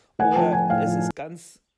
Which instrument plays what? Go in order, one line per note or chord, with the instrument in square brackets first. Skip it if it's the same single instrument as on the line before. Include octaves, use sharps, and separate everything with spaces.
[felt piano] A3 F#5 G#5
F3 G5 A5
F3 F#5 G#5
A2 F5 G5
F3